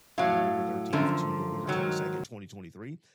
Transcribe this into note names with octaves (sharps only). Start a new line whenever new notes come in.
A2 F#3 F5
F#2 D3 F3
G#2 D#3 F#3